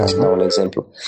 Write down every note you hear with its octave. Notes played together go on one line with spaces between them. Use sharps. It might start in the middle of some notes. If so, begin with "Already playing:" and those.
Already playing: A4
C5
A4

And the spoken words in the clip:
ca să dau un exemplu.